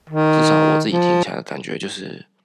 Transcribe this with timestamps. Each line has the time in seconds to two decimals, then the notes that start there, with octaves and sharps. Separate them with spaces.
0.10 D#3
0.90 F3